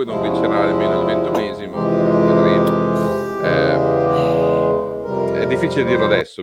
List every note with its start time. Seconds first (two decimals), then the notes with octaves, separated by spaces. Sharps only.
0.07 E2 C3 F3 G#3 E4
0.20 C#4
0.33 E4
1.72 F2 C3 E3 G#3 G4
3.39 E2 C#3 E3 G#3
5.04 F2 C3 G3 A#4
5.87 C5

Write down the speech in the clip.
e non vincerà nemmeno il ventunesimo, Beh, vedremo. Eh, eh è difficile dirlo adesso,